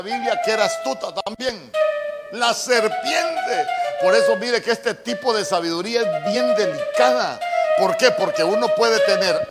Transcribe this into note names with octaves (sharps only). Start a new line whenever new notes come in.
G5
F5
E5
D#5
D5
E5
F#5
F5
E5
F#5
F#5
F5
D5
C#5
D5
D#5
F5
D#5
D#5
D#5
C#5
D5
D#5
F5
E5
D#5
E5
E5
D#5
D5
D#5
D#5
D#5
D5
C#5
D#5
D5
D#5